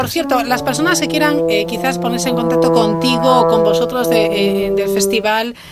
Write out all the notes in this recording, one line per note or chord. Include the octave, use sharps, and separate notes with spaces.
C#4
D3
E3
F3
E3
E3
G3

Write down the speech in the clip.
Por cierto, las personas que quieran eh, quizás ponerse en contacto contigo o con vosotros de, eh, eh, del festival